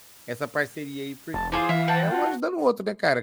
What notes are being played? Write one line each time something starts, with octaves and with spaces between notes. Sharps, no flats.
F1 A5
F4 G#4 C5 D6
E3 E5 F5
F#5 G5 A5
F4 F#4